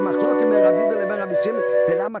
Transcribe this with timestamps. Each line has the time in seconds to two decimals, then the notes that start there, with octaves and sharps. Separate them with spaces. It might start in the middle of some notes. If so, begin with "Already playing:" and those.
Already playing: D4 F#4 B4
0.14 D5
0.33 D5
0.53 D#5
0.72 E5
0.92 F#4 B4 D5
1.12 C#5
1.26 D#5
1.32 D5
1.52 C#5
1.72 D5